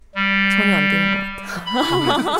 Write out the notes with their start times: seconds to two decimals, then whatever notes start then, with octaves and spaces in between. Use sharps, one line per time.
0.15 G3
1.66 B5